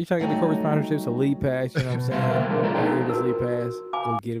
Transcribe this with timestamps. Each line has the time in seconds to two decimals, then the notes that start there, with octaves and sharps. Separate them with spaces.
0.19 F#3 G3 A3 D#4 F#5 G5
1.90 B2
2.11 G3 A#3 B4 C5 E5 F5
2.28 D2 B3 A#4 G5
2.48 B2 F3 G#3 A3 B3 D4
2.63 F4 F#4 A4 A#4 C5 D5
2.75 D#4 F4 G#4 G5
3.09 F#4 A#4
3.93 F5 G#5 B5 D6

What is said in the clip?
You trying to get the corporate sponsorships to lead pass? You know what I'm saying? Y'all heard this lead pass? Go get it.